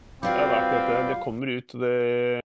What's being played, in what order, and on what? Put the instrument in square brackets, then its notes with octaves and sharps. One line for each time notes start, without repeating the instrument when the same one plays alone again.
[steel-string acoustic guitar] G3 F4 F#4 [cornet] C4 [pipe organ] B4 D5 G5 [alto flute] F5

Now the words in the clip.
Ja, det er akkurat det. Det kommer ut, og det